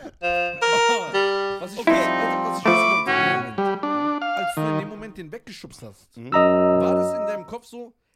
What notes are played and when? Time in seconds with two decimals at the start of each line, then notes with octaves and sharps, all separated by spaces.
0.23 F3
0.62 A#4
1.14 G3
1.87 F3 G3 C4 D#4 E4
2.66 F3 A3 E5 B5 C#6 D6
3.07 A2 C#4 F#4
3.58 G3
3.83 D4
4.22 F5
4.57 D#3
6.32 F#2 D#5 A#5 E6